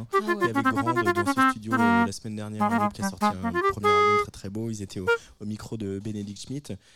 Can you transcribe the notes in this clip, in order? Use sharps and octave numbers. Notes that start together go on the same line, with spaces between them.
G4
F4
F4
C#4
C4
C#4
E4
F4
F4
F4
C#4
C4
C4
A#3
G#3
A#3
G#3
G3
G#3
A#3
F4
G4
G#4
A#4